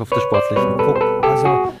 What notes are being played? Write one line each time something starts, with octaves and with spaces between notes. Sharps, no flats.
B4 C#5
C5 D5
B2 G3 C4 B4 C#5
A4 B4
C5
A4 B4
G4 A4
F#4 G#4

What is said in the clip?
auf der sportlichen? Top. Also